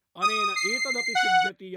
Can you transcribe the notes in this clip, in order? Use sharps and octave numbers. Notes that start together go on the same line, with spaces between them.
D#6
C7
F#5